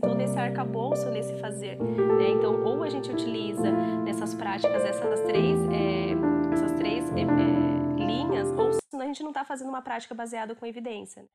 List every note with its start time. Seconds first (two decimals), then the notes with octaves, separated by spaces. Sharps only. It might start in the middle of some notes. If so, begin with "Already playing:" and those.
0.03 C3 G3 A#3 D5
0.92 D5
1.79 A#2 A3 A#4
1.98 G4
2.10 A4
2.39 A#4
3.13 E4
3.57 A#2 F3 A3 F4
3.65 E4
3.73 F4
4.64 D5
4.75 C5
5.04 A4
5.24 F4
5.35 E2 E3 A3 G4
5.68 F4
5.79 E4
6.11 E4
6.23 D4
6.52 E4
6.82 F4
7.11 F2 C3 F3 A3 F4
7.20 E4
7.28 D4
7.38 E4
7.47 D4
7.55 E4
8.00 F4
8.29 G4
8.59 A4